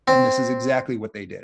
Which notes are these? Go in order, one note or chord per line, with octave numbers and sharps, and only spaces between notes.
C4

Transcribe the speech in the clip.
And this is exactly what they did.